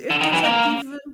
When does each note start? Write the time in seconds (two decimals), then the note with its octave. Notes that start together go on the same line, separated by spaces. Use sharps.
0.10 D3
0.21 D#3
0.33 E3
0.44 A#3